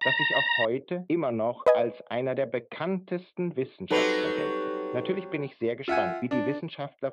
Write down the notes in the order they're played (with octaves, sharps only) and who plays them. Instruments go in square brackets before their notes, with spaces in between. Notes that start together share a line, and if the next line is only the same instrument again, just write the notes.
[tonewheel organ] A#5
[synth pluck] B4 D#5 G#5
[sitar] F#3 G3 C4 [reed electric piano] D#4 A4 B4
[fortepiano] F4 E5 F#5 G#5
D4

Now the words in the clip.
dass ich auch heute immer noch als einer der bekanntesten Wissenschaftler gelte. Natürlich bin ich sehr gespannt, wie die Wissenschaftler